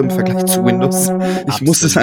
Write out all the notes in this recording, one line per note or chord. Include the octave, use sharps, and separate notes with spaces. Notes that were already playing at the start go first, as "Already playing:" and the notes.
F#3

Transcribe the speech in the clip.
im Vergleich zu Windows. Ich muss es Absolut.